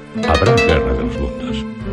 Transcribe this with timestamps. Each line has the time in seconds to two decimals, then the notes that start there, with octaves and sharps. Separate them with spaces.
0.23 B3
0.35 D#5
0.46 A#3
0.57 E5
0.69 C4